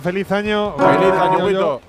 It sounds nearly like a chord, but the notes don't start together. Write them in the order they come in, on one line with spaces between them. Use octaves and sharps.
C#4 F#3 E4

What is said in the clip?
Feliz año. Feliz Bastante año, yo Huito.